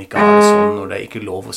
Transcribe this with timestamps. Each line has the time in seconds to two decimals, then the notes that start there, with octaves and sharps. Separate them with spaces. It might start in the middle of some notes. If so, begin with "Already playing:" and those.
0.16 G#3